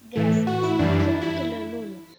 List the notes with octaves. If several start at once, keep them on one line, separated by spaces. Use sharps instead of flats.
A2 E3 A3
F#4
E4
F#2 E3 G3 D4
E4
E4